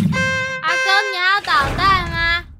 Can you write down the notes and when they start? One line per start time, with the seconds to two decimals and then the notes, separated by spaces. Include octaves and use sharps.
0.13 C5
0.68 C5